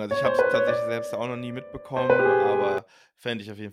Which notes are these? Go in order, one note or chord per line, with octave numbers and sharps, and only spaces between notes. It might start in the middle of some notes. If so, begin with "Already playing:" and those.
C#5
C5
B4
C#5
D5
C5
B4
G4
G#4